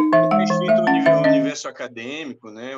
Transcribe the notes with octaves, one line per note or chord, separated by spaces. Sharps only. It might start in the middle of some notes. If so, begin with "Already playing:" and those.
Already playing: D#4
E3 E5
G#3 F#5
E3
A3 E5
C#4 F#5
D#3 E5
C#4 D#5